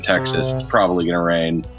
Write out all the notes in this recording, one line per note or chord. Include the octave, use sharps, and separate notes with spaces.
C3